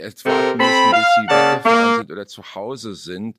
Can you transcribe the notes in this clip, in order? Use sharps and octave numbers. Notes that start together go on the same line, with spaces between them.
C3 C4 G4 A4 A#4
C4 A4 B5
F5
C#3 A#3 D5 F#5 A5
A#3